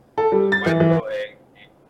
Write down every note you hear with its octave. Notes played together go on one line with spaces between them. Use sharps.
A4
G3
A6
E3
E3